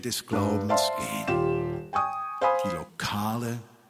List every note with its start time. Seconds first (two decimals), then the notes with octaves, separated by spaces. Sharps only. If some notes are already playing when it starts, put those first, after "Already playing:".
0.33 G2
0.69 C5 D5 E5 F5 A5 C6
1.27 D#1 F4 G4 E7
1.93 G5 G#5 C#6 D#6
2.41 C5 F5 G#5 B5 D#6